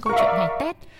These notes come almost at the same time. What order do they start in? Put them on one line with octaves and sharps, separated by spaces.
C#6 A#4 F5 E5 D5